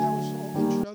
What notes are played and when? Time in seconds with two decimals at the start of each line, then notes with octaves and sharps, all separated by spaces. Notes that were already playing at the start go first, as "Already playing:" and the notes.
Already playing: D3 F#3 A3 G#5
0.54 D#3 G3 A#3